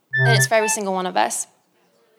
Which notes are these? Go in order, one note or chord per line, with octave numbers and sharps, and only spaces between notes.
C3 A6
G6
A6
A5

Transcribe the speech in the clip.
and it's for every single one of us.